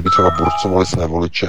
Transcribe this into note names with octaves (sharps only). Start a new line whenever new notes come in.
E6
D6
E5
D#6
G#5